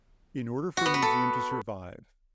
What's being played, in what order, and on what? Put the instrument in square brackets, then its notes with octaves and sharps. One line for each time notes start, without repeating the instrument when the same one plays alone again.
[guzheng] F#4
B3
B4
A4